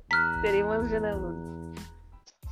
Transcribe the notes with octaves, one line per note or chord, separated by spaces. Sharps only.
E2 A#5 F6 F#6 B6